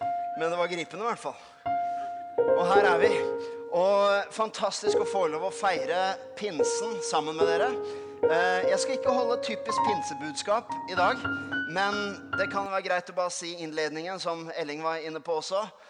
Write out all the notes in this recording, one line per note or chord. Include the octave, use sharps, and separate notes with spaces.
F5
F5
A#4
C5
G#4
A#4
G#4
A#4
C5
A#4
G#4
A#4
C5
C#5
C6
A#5
G#5
A#5
F6
F6
F#6
F6
F6